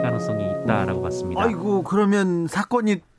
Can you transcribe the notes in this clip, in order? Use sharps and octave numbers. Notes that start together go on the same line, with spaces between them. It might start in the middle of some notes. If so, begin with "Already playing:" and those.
Already playing: C#3 F3 D#5
B2 F#3